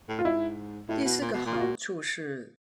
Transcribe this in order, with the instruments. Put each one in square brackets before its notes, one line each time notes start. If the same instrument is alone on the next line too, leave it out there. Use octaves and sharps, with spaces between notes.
[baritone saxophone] A2
[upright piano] F4
[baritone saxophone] G#2 [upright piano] E4
[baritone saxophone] A2 [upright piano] E4
[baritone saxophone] B2
A#2
B2
A#2
[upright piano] F4
F#4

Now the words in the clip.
第四个好处是，